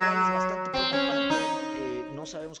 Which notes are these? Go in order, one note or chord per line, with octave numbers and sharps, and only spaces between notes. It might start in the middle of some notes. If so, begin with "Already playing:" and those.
Already playing: F#3
C4
C#4
C#4
D#4